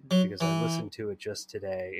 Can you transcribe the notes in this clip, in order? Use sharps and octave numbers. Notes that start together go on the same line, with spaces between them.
F#3
E3